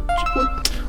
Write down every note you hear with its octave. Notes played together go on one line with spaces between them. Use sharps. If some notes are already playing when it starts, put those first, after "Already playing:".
F5
C6
E6